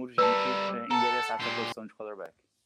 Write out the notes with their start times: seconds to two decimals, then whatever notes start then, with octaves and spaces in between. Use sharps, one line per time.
0.18 G3 A#4 B4 A5 E6
0.91 A4 F#5 A5 A#5
1.40 A#2 G4 C6